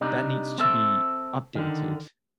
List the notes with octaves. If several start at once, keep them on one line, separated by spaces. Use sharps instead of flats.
C3 G3 D4 D#4
C4 A4 E5
D3 D#3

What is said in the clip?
That needs to be updated.